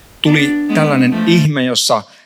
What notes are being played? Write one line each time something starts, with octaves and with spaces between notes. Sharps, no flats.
B3 D4
G#3 B3
F3 A3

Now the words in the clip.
Tuli tällainen ihme, jossa